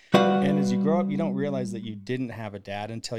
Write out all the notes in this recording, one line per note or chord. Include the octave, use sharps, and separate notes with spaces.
G3 F#4 B4 F5 F#5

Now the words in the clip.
And as you grow up, you don't realize that you didn't have a dad until